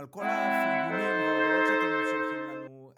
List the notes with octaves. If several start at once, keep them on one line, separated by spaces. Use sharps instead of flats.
F#3 G#3 C4 E4 E5 F#5
D#4 A4 C5